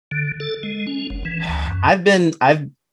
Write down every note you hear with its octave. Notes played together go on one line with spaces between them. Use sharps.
D3
A4
G#3
C#4
F#1
E3
D2
F#2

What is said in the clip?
I've been I've